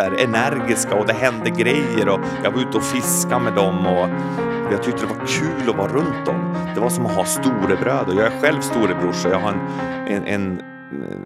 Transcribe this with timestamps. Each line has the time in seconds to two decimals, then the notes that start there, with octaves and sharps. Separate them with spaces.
0.06 C#4
0.33 A#2
0.59 C4
0.87 C3
1.14 D#4
1.41 F3
1.68 A#3
1.95 C#3
2.23 C4
2.50 C#3
2.76 C#4
3.03 F3
3.30 C#4
3.58 F3
3.84 C4
4.11 C#3
4.38 A#3
4.66 A#2
4.92 C#4
5.20 C3
5.46 C4
5.74 D#3
6.00 C#4
6.28 F3
6.54 D#4
6.82 F3
7.09 D#4
7.36 C#3
7.62 C4
7.90 C#3
8.17 C4
8.44 C#3
8.70 D#4
8.98 F3
9.24 C4
9.52 C#3
9.79 C4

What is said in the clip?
här, energiska och det hände grejer och jag var ute och fiskade med dem och jag tyckte det var kul att vara runt dem. Det var som att ha storebröder. Jag är själv storebrorsa. Jag har en, en, en eh,